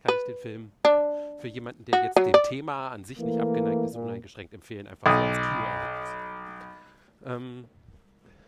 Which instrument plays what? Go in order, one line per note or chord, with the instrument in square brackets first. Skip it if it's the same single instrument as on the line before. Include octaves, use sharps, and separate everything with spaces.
[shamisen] B4
D4
F#4
F#3
D5
[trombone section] E3 A3 A#3
A#2
[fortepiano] B1 D#6